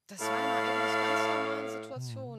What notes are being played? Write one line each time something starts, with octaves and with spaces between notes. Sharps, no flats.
A2 C#5 F5 A5 B5